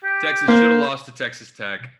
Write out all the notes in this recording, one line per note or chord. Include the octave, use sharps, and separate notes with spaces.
G4
A#3 C5